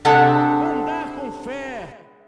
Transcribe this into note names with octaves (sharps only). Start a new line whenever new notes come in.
C3 G#3 D4 A4 F#5